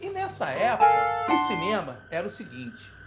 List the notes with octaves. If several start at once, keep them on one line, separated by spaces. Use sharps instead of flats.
F#4 C5
A4 A#4 F5 G#5 A5
D4 F#5 A5 C6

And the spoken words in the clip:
E nessa época, o cinema era o seguinte: